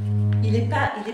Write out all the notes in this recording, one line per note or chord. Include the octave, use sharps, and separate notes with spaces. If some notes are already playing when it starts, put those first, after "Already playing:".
Already playing: G#2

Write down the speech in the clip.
il n'est pas